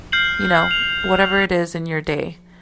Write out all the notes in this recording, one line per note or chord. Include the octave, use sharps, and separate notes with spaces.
F6 G6 C7 F#7
F7